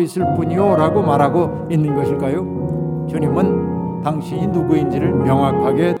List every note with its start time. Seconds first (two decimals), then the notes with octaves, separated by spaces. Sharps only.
0.20 G#1 G#2 F3 B3 F5
0.49 C#5
0.58 D#5
0.65 C#5
0.78 A#1 G#2 D#3 G#3 B3 C#5
0.90 B4
1.03 A#4
1.14 B4
1.37 D#2 D#3 F#3
1.88 G#4
1.96 F2 C#3 F#3 A#4
2.55 D#2 C#3 F3 B3
3.14 F2 C#3 G#3 B3 A#4
3.27 G#4
3.41 A#4
3.73 B1 A#2 F3
4.32 F1 D#2 D#3 F#3 F#4
4.51 F4
4.71 F#4
4.91 F1 F2 C#3 G#3
5.06 A#4
5.20 G#4
5.35 G#4
5.50 B1 A#2 F#3 G#4
5.79 A#4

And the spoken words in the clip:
있을 뿐이요라고 말하고 있는 것일까요? 주님은 당신이 누구인지를 명확하게